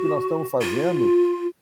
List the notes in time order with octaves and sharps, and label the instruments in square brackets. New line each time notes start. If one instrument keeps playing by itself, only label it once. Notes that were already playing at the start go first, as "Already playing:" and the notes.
Already playing: [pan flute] F#4
F4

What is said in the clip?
que nós estamos fazendo,